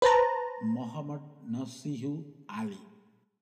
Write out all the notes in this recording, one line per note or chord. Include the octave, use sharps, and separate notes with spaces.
B4 C5 A5 A#5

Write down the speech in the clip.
Mohammed Naseehu Ali.